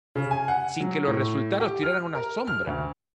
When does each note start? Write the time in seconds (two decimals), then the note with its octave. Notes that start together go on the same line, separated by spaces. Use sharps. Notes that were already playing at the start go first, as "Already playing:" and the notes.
0.15 C#3
0.31 G#5
0.48 F#5
0.80 F#3
1.07 A2
1.60 G4
1.83 F6
2.15 A#4
2.47 F6
2.67 D2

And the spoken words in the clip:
sin que los resultados tiraran una sombra